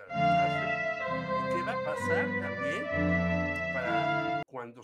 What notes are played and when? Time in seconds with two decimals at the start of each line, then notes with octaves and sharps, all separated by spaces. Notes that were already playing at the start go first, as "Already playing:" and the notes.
0.11 F2 D3 A3 F5
0.58 E5
1.04 E2 C3 G3 C5
1.97 G2 F3 B3 B4
2.45 D5
2.91 F2 D3 F3 B3 D4 E5
3.84 D3 A3 E4 F5